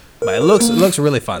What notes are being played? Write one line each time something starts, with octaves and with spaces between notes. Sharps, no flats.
A#4
A#4
A#3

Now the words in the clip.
But it looks it looks really fun.